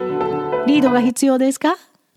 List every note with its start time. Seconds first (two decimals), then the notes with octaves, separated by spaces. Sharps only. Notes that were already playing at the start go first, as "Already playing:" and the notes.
Already playing: F#3 B3 A4 B4
0.09 D3
0.21 A4
0.31 D3
0.52 A3 B4
0.75 D3
0.86 B4